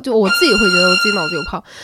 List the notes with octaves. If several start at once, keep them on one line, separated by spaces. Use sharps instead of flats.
F6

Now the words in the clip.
就我自己会觉得我自己脑子有泡，